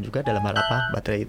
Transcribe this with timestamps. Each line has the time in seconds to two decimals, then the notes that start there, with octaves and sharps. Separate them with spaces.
0.25 G#5
0.56 E5 A5 F#6 G6